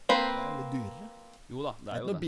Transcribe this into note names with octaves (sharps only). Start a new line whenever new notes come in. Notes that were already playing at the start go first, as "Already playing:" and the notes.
A#3 C4 B4 C5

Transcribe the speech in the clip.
For det er litt dyrere. Jo da, det Det er er jo ikke noe det.